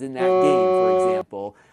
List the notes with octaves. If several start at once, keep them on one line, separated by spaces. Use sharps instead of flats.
F#3